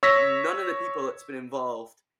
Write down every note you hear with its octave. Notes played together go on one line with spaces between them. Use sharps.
C#5 E6 A#6 B6